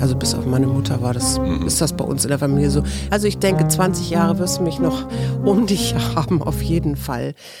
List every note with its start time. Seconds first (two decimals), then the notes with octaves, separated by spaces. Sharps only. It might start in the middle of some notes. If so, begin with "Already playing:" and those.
Already playing: F1 F2 C#3
0.21 A#3
0.53 A#1 G#2 C#4
1.19 C#2 C#3 C4
1.84 G#1 G2 F3
2.50 C#2 C#3 G3
3.15 C2 C3
3.48 D#3
3.80 A#1 G#2 F3
4.13 G3
4.45 C#2 C#3 C#4
4.78 C4
5.10 C2 C3 A#3
5.43 C4
5.76 A#1 G#2 A#3
6.41 C2 C3 G#3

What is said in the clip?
Also bis auf meine Mutter war das, mhm. ist das bei uns in der Familie so. Also ich denke, 20 Jahre wirst du mich noch um dich haben, auf jeden Fall.